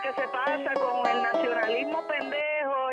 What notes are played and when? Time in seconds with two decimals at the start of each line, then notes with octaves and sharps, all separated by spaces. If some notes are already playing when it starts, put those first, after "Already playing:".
Already playing: G4
0.18 C#5
0.47 C#4
0.76 C#5
1.05 G4
1.34 E4
1.63 G#4
1.92 E4
2.21 G#4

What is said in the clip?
que se pasa con el nacionalismo pendejo